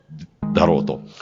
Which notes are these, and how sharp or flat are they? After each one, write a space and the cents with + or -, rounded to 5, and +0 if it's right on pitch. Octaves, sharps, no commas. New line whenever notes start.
D#3 +20 G#3 +0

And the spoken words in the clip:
だろうと。